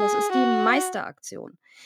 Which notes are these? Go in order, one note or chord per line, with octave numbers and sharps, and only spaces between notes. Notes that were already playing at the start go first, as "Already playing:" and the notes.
Already playing: G#4
F#4